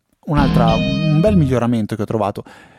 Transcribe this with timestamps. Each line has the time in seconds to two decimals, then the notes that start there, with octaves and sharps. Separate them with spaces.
0.37 D#3 E3 G#3 C4
0.69 D#3 G3 D#5
1.27 F2